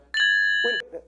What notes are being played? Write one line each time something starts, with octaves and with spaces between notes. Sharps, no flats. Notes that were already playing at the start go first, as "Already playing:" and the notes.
G#6 A6 F#7